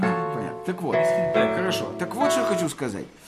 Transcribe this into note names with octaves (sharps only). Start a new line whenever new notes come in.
F4 F#4 A4 C#5
E3 F#3
A2 F#3 D5 E5
E4 F#4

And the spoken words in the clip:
А, понятно. Так вот. Из хинтай. Хорошо. Так вот, что хочу сказать.